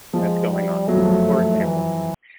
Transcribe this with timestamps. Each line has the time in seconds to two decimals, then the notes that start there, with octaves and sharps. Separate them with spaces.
0.13 F3 G#3
0.51 G3
0.87 F#3 A3
0.97 F3
1.04 F#3
1.62 E3